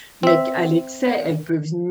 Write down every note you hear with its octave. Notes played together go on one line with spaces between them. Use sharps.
C4 E5